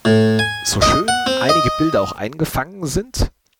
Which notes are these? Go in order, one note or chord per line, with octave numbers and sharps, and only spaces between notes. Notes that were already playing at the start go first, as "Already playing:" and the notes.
A2
G#5
D#5
F#5
C4
D#5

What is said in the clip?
so schön einige Bilder auch eingefangen sind,